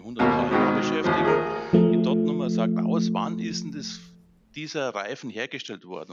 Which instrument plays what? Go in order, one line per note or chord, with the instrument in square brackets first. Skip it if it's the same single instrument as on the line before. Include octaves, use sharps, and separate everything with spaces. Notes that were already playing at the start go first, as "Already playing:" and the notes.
[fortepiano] D#2 B2 A#3
G#2 B2 D#3
A1 D#2 F3
G#4 A#4
[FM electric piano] F3 A3